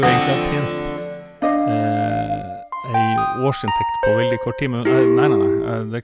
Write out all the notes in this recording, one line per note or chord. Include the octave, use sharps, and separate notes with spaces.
F2 D3 A3 C4 F#5 G5 D#6 A#6
D4 D#5 F5
C6
G5
D#6
A#5
C5
E4 G4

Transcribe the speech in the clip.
egentlig ha tjent eh, ei årsinntekt på veldig kort tid. Men eh, nei, nei, nei, eh, det